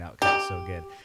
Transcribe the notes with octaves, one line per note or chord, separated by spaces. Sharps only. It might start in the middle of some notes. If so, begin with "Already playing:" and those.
G4